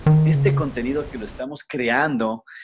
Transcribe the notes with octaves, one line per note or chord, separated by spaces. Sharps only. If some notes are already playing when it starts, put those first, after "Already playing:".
D#3
C#3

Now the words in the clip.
este contenido que lo estamos creando,